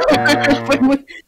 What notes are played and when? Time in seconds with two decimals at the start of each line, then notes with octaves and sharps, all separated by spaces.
0.11 A#2 F#5